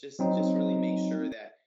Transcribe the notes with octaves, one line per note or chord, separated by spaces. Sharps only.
F#3 C4 D#4